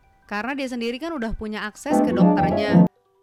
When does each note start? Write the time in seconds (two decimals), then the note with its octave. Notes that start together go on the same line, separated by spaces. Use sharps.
1.90 G#3 A3 B3 C4 D4 F#4
2.07 B3 F#4
2.19 F#3 G#3 D4 D5 F5 A5
2.38 E2 B2 D3 G5
2.51 G#3 C#4 C#5 E5 F5
2.68 D#3 F3 F#3 A3 B3 C#4